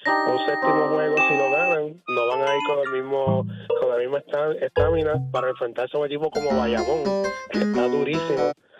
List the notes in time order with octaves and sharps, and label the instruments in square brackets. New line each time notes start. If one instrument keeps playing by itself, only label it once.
[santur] D4 D#4 G4 [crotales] A#6
[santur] C4 D#4 G4
[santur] G4 G#5 C#6 [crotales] E7
[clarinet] D#6
[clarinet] A4 [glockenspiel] A5
[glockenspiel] B5 C7 F#7
[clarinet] D4 [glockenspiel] D#7
[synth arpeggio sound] D6 F6 A6 A#6
A2 E3 G3
A#4 B4 D5
G#1 F#2 A4 B4 G#5 G#6
C3
C#6 D#6 E6
[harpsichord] F5
D2
F4
G3
C5
G#3
B2
E3
D3